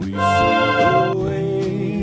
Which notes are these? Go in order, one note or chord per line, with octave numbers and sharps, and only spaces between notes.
D3 C5 F5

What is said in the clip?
We sing away